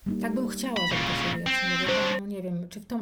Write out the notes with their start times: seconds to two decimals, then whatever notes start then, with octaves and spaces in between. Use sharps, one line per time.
0.06 G3 A#3 D#4
0.77 B5
0.92 A#2 C#3
1.47 C4
1.89 F#3 G3 D4 C5